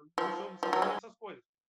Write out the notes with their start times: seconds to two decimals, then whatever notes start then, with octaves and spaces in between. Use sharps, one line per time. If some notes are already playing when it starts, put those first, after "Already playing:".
0.18 F3
0.63 F3
0.73 F#3
0.82 G#3